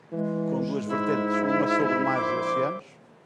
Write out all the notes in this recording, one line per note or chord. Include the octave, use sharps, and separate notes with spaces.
E3 G#3
G#2 E4
A#1 C5 C6 D6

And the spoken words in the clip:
com duas vertentes, os uma sobre mares e oceanos